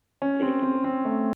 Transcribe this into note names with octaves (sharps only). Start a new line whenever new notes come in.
C#4
C4
C4
C4
A3